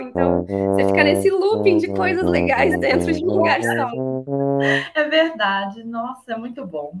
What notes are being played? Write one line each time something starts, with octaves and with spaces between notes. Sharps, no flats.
F2
G2
G#2
G2
F2
F2
F2
G#2
A#2
C3
C#3